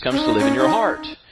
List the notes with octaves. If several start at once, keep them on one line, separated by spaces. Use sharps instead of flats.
C#4
D#4
C#4
D#4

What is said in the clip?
comes to live in your heart.